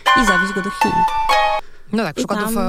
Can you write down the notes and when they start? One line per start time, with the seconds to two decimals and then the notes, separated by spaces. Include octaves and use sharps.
0.06 D5 G5 C6 F#6
0.27 C#6 F#6
0.81 A5
1.08 D6
1.29 D#5 G#5 C#6